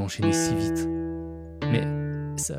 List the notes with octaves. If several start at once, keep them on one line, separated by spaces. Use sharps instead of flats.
E3
D3